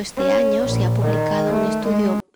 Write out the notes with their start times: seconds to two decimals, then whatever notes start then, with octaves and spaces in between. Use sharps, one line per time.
0.17 C#4
0.65 A#1
1.01 D#3
1.46 A3
1.85 G#3